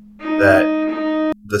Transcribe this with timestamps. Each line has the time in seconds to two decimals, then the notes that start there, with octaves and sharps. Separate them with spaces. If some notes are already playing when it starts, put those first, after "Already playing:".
0.20 D#4
0.89 D#4